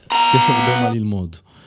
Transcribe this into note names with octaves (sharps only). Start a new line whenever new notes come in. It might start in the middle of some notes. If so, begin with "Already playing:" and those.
B3 A#5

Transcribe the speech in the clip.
שיש הרבה מה ללמוד.